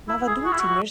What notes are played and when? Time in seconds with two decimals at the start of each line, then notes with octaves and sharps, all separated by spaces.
0.09 E4
0.27 G#4
0.45 F#4
0.52 E4
0.59 F#4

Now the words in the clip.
Maar wat doen tieners?